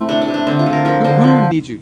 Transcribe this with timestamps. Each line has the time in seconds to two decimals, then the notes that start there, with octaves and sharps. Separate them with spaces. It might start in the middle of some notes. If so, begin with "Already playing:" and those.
Already playing: A3 C4 E4
0.09 C3 D4
0.22 D4
0.28 C3
0.34 D4
0.47 D3 C4
0.59 F4
0.66 D3
0.73 A#4
0.85 F3 A#4
1.04 D3 C5
1.24 F3